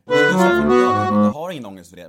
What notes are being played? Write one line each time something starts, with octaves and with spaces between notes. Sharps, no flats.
D3 B4
F#3
F4
D2
B3 F#4
G#2
G#2